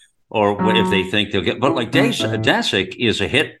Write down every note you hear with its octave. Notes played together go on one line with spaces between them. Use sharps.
F#3
E3
C#3
A2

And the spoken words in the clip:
or if they think they'll get. But like Daszak is a hit.